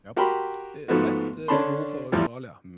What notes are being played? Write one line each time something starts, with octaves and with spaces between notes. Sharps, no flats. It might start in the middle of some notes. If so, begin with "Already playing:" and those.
F#4 G4 A#4 G5 B5 C6
G#2 F3 A3 B3 F#4
D3 C#4 D4 A5 B5 C6
E2 A2 F3 G3